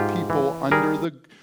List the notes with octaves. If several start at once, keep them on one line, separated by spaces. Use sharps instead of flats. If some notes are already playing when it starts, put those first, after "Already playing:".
Already playing: G#2 F4 G4
E3
G3 G#4 A#4